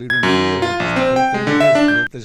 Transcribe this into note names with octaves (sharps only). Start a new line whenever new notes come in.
G#6
F#2
F4
A#1
C4
G5
G#3
D3
E5
D4
G6